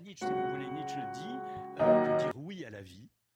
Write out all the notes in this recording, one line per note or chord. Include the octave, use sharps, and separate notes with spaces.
C#2 C#3 F#3 F#4 F#5
D#2 D#3 F#3 D#4 D#5